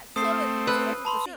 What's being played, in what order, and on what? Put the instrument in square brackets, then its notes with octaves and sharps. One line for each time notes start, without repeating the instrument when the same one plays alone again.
[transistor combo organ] A3 C4 [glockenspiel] D#6 C7
[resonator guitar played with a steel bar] B4 [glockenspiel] E6
[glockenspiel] A5 B5 C6